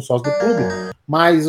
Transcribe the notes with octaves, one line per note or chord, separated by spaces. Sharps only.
D4
A#3
F#2
D#4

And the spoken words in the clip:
sócio do clube, mas